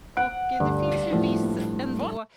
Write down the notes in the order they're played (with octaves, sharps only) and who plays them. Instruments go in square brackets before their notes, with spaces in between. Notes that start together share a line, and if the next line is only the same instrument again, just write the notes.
[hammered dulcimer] F#5 [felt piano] D7
[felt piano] D2 [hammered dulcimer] G2
[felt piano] A2 F3 E4